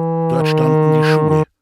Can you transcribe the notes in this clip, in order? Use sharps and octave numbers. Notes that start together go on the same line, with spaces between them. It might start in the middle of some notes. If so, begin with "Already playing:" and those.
Already playing: E3
D#3
D#3